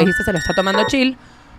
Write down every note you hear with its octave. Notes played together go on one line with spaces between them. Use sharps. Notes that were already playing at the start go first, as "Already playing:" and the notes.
F#6 A6
A#6
A4 B4 C#5